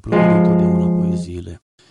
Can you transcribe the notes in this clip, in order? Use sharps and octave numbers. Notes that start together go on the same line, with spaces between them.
F3 G#3